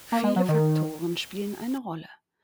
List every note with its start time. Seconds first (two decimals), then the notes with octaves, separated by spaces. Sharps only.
0.12 A#3
0.24 G#3
0.36 F#3
0.48 D#3